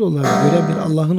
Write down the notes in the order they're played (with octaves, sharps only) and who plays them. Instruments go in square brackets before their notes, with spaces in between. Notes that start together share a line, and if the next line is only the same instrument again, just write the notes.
[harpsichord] G2 B2 F#3 G3 A3 C#4